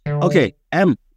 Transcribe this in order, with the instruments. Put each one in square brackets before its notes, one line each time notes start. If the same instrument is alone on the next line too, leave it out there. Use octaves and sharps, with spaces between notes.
[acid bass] D3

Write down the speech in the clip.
Oke, okay, M,